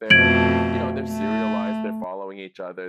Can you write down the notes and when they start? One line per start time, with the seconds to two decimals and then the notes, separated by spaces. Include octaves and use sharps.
0.10 F2 B2 A3 G#6 D7 F#7
1.09 A3